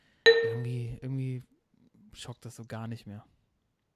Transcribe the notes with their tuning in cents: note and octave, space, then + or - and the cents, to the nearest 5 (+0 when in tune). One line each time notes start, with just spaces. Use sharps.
A#4 -35